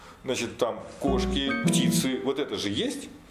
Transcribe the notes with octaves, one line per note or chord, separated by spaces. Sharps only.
A#1 G3 F#4
A#3 C#5 D#6 G6 C#7
E3 F3 G3 A#3 E4
G4